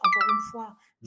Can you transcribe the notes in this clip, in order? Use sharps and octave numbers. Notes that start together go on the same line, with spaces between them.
D6
B6
E6
D6